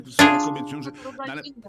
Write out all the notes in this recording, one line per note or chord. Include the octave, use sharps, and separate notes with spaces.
D4 F4 G#4